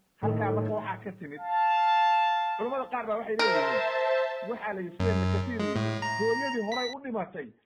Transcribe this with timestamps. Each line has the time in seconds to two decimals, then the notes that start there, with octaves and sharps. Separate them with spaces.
0.23 A2 D#3 A3
1.37 F5 A5
3.39 A#4 C5 E5 A5
5.00 F#2
5.60 G#3
5.76 A2
6.02 A#5
6.72 B6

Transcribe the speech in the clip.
halkaa marka waxaa ka timid. Culamada qaar baa waxay leeyihiin waxaa la yidhi sida ibnu kathiir iyo? Hooyadii horay u dhimatay